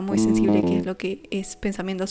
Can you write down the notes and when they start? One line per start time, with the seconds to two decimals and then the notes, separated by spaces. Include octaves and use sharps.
0.10 G#2
0.16 A2
0.48 G#2
0.63 F2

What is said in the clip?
muy sensible que es lo que es pensamientos